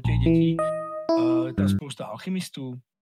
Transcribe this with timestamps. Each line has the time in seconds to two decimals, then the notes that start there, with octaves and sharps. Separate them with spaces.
0.05 A#1
0.26 E3
0.59 D#5
1.09 E4
1.58 G2